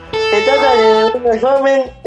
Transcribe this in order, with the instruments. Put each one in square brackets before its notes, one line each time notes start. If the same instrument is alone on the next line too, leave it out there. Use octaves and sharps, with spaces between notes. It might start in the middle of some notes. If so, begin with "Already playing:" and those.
[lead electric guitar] A4